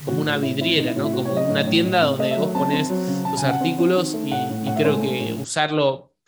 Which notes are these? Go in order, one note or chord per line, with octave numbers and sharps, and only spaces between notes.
A2 F#4
A2
A2 E4
C4 E4
C4 D#4
E4
A2 F#4
E4
C4 F#4
C#5
F#3
D#5
A2
A2
A2
C4
A3 D#5
E5
F#3
C4 A5
C4
F#3
C#3
C#3 A5
G#5
C#3
F#5
C4
C4
D#3
A3
A2 F#5
A2
A2 F#5
E5
G#3 C5
A4
G#3
A2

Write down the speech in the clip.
como una vidriera, ¿no? Como una tienda donde vos pones tus artículos y, y creo que usarlo.